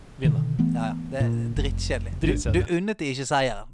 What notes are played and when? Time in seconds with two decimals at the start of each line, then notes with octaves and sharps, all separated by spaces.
0.24 B2 D3 D#3
0.59 E3 A3 B3
1.20 A#2
1.56 F1
2.23 G#1 D4
2.45 C#2 G2